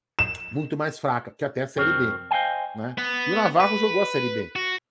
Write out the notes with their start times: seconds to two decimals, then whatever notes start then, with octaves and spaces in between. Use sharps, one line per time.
0.19 E7
1.76 B1 F2 C4 F#4 A#4
2.31 C5 D#5 F5 G5 G#5
2.98 B3
3.60 B4
4.56 F#4